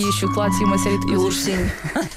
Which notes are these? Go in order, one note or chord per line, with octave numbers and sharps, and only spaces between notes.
G#2 D6
C#4 C#6
F#3 B5
C#4 C#6
G#2
C#4
D2